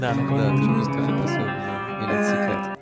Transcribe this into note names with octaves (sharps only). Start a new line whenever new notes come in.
C#3
C#3
G#3
E3
C#3
G3
F4
C4
G3
G3
F4
C4
G3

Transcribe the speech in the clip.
Да, на кого ты расскажи про свое образование. Или Э, секрет?